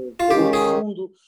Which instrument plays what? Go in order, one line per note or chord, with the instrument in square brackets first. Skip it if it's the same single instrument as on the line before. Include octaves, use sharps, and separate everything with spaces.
[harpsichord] F4
[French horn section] D#3 G#3 C#4 [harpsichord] G4
[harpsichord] G#4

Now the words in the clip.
Barulho de fundo